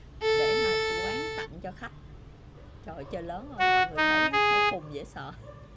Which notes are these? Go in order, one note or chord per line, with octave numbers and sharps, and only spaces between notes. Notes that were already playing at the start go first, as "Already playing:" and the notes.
A4
F#4
D#4
G#4